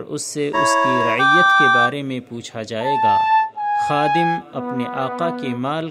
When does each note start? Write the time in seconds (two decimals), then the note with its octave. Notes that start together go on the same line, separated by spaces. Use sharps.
0.53 E4 C#5 A#5
1.19 G5 D6
2.82 A5
3.57 G#5
4.54 B3